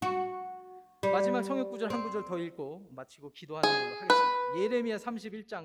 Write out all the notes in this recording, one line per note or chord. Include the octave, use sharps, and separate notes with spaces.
F#4
G3
C4
G#4
B4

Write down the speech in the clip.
마지막 성역 구절 한 구절 더 읽고 마치고 기도하는 걸로 하겠습니다. 예레미야 31장